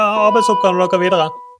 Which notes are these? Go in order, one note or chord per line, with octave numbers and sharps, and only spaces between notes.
B4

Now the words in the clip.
arbeidsoppgavene dere videre.